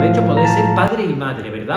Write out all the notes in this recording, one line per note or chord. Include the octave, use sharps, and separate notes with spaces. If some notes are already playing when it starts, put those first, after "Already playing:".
Already playing: A2 F3 F5
A#5
A5